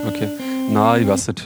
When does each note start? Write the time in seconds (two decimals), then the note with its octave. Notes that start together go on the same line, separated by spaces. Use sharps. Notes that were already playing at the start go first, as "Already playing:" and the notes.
Already playing: D4
0.39 C4